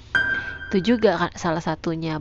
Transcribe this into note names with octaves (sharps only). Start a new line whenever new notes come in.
G6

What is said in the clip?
Itu juga kan salah satunya.